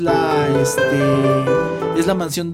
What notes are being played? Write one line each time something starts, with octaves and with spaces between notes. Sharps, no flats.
C3 A4
A4
C3
B4
C3 C5
D5
C3
D5
E3 B4
E3 A4